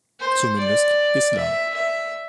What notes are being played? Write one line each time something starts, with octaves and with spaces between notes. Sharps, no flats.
C5
D5
E5
E5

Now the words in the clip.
Zumindest bislang.